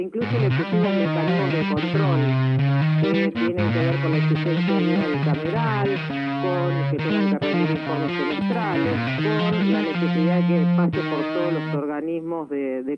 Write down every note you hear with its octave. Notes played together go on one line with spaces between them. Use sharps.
G#2
A#2
C3
C3
G3
F3
G3
D#3
F3
C#3
D#3
G3
D#3
F3
D#3
C#3
C3
C#3
D#3
G3
G3
A#2
G#2
A#2
C3
C#3
D#3
D#3
D#3
F3
G3
F3
G3
F3
C#3
D#3
D#3
D#3
D#3
C3
C#3
D#3
C#3
D#3
G#3
G3
G3
F3
D#3
D#3
C#3
F3
G3
G3
F3
D#3
C#3
G#2
C3
A#2
C3
D#3
F3
F3
G3
G#3
G3
F3
D#3